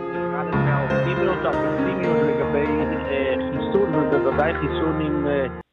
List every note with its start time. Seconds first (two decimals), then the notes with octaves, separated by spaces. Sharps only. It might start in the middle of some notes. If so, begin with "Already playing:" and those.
Already playing: F3 G#4
0.14 F3
0.52 C#2
0.90 C#2 C5
1.16 F4
1.28 D#3 G4
1.53 D#4
1.65 D#3
1.78 C#4
2.03 D#3 A#3
2.41 D#2
2.66 A#3
2.80 D#3 C4
3.05 C4
3.17 F2
3.30 C4
3.55 D#3 A#3
3.74 C4
3.93 D#3 D#4
4.12 F4
4.31 D#2 G4
4.69 F3
5.06 F3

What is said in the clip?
נקרא לזה, האופטימיות או הפסימיות לגבי אה, חיסון, ובוודאי חיסון עם, אה,